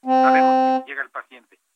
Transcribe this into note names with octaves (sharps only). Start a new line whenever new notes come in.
C4